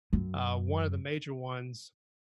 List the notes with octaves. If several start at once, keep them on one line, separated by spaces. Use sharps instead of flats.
F#2